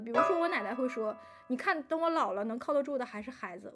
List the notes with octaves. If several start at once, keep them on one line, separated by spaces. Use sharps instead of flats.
C#5 D5 E5 B5 D6 D#6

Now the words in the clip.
比如说我奶奶会说，你看等我老了能靠得住的还是孩子。